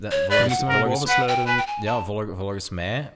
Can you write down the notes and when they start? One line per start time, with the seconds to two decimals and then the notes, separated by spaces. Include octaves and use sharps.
0.11 C#5
0.30 B4 D5
0.50 F#5
0.69 A#4
1.08 B4 F#5
1.28 G5
1.47 B4 G#5
1.58 G5
1.67 G#5
1.86 A5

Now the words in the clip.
Dat, Dan volgens, moeten we naar volgens, boven sleuren, denk ik. Ja, vol- volgens mij.